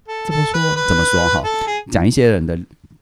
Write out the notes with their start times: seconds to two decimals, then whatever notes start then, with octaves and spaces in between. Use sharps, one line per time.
0.08 A4
0.30 A4
0.54 B4
0.76 B4
1.43 A4
1.67 G#4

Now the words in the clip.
怎么说啊？怎么说哈？讲一些人的